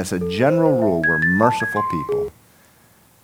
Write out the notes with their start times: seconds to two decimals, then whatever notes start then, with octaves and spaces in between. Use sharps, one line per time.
0.21 A4
0.49 C5
0.66 C5
0.82 E5
1.04 G#6
1.22 A6
1.42 A5
1.60 G#6
1.77 C6
2.09 G#4